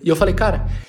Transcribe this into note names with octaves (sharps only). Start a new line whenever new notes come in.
E1 F2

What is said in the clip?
E eu falei, cara,